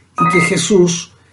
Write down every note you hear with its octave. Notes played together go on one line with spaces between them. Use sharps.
D#6
B6
C7